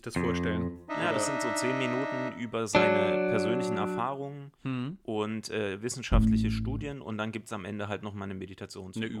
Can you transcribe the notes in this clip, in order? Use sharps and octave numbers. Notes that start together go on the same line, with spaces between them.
F2
D4 D#4 D#5 E5
F#3 D4
A1 A3